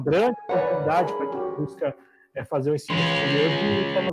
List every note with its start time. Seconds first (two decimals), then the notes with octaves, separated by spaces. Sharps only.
0.17 G#5
0.49 E3 A#4 B4 C#5 D5 F#5
0.97 G#4 A#4 B5
1.20 C#4
1.32 F#4 G4
2.90 E3 G#3 C#4 B5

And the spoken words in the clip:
grande oportunidade para quem busca é fazer o ensino superior de forma